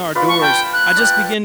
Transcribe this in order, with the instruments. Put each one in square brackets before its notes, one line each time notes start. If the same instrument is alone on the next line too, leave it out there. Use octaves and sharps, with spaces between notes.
[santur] F4 B4 D5
[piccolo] C#6
[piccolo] G5 [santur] A5
[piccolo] F#6
[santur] D5 G5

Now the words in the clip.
our doors, I just begin